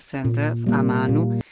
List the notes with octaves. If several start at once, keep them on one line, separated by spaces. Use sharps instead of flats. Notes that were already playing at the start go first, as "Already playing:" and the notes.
A#2
G3 A#3
A#2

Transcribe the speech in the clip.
Center v Amánu,